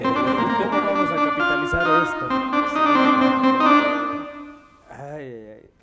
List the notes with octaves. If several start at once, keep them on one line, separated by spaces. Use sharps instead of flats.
C4
D4
C4
A#3
A#3
D4
D4
D4
F4
F4
D#4
C4
D4
D#4
D4
C4
D4
C4
C4
D#4
D4